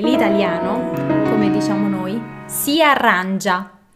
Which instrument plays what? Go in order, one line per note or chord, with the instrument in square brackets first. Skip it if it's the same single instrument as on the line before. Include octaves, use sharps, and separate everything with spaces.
[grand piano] D#4
[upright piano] A#3 [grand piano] E4
[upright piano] D#4
F#3
B3
E3
C#3
[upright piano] G#3 [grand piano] D#4
[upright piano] F#4
D#4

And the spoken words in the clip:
l'italiano, come diciamo noi, si arrangia.